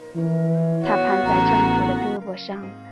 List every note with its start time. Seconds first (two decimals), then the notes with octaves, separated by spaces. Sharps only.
0.16 E3
0.83 B3 F#4 C#5
1.25 A1 A#5